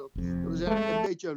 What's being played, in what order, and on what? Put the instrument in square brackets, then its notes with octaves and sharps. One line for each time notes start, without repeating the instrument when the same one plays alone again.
[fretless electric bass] F1 F2
[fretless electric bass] G#3 [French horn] A3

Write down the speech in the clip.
op. Dat we zeggen, een beetje